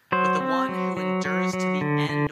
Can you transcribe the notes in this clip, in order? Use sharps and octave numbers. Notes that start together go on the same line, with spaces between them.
F#3 C5
C4
F#3
F#3
F#3
F#3
D3
D3